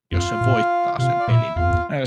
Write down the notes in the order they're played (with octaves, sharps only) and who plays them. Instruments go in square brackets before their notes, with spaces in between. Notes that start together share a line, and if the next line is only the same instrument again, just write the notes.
[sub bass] F2 [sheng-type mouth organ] F4 F5
[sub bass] A2
[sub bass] C3 [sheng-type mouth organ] F4 F5
[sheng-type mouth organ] D5
[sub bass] A#2 [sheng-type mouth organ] E4 E5
[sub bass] E2 [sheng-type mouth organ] F4 F5
[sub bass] F2
E2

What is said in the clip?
jos se voittaa sen pelin. Ää,